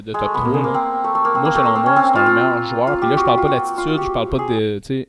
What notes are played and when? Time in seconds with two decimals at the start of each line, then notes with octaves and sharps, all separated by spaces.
0.14 G#3
0.24 A3
0.34 B3
0.45 A#3
0.54 G#3
0.64 A#3
0.74 C4
1.04 A3
1.15 A3
1.25 A#3
1.35 C4
1.45 A#3
1.55 A3
1.66 A#3
1.75 C4
1.86 C#4
1.96 C4
2.16 F4
2.26 F4
2.87 F4
3.02 G4
3.17 F#4
3.27 G4
3.38 F4
3.48 F#4
3.78 F4
3.87 F#4
3.97 G4
4.39 G#4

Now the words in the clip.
de top 3. Mhm. là. Moi, selon moi, c'est un meilleur joueur. Puis là, je parle pas d'attitude, je parle pas de.